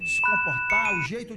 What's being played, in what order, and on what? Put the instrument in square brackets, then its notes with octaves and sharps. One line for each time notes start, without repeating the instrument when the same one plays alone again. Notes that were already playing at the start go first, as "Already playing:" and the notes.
Already playing: [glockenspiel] E7
B5 F#6
B5 F#6 C#7
D#7